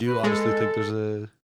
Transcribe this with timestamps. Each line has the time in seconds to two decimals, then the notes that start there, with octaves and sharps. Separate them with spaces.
0.07 F#4 B4
0.24 G#3 A4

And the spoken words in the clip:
Do you honestly think there's a?